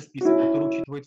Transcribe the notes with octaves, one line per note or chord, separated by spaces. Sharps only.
F#4
C#4 E4